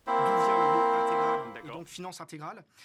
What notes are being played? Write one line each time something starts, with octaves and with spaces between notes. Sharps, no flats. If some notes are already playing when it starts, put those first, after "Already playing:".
A#3 C4 E4 C5